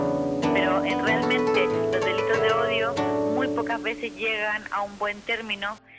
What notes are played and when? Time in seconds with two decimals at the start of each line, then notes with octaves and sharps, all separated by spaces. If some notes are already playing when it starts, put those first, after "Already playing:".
Already playing: E2 C#3 F#3 B3 D4
0.42 F#2 E3 B3 D4
0.90 B3
1.06 E2 B2 F#3 B3
1.22 F#4 A4
1.38 B4
1.47 A4
1.54 G#4 B4
1.70 A2 E3
1.92 D5
2.01 A4 C#5
2.18 B4 D5
2.33 F#2 C#3 F#3 C#5 E5
2.49 C#5 E5
2.96 A2 F#3 D4 F#4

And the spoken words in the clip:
pero en realmente los delitos de odio muy pocas veces llegan a un buen término.